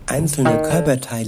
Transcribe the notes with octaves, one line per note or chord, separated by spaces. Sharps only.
D3
D#3
D3